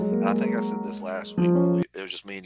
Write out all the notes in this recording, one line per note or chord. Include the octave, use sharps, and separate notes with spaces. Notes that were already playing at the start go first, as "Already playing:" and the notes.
Already playing: F#3 G#3
A#3
G#3
F3
C#4